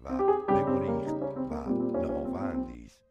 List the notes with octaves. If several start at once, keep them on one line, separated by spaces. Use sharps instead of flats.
C4
G4
G#4
C#3 G3 G4
C4
A#3
D#4
C#4
C4
A#3
A#2 G3 C4
C4
C#4
C#4
C4
C4
C4